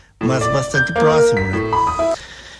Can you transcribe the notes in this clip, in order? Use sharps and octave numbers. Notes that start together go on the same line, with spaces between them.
A2
D5
G6
A#3
A#4
B6
A2
B5
D#6
E4